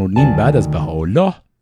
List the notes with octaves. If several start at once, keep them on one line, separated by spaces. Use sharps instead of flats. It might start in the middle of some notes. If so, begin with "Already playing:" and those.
D2 D#3 D5 G#5 A5